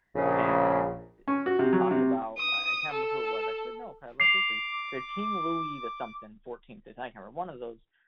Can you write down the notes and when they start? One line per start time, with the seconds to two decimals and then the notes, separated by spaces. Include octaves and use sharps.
0.15 A#1 C#3
1.28 C#4
1.46 F#4
1.59 C3
1.73 F#3
1.91 C3
2.38 D#6
2.92 A4
4.20 D6 C7 F7